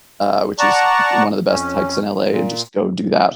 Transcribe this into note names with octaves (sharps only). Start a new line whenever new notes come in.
D5 F#5 A5 A#5 C#6
F2 C#4
A#2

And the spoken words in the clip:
uh, which is one of the best hikes in LA and just go do that